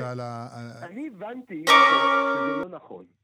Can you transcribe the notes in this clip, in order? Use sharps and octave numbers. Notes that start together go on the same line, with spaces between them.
C#4 A#4 C#6 D6